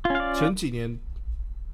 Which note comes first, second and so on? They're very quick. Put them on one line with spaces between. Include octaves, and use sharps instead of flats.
F4 C#4 F5 D5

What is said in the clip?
前几年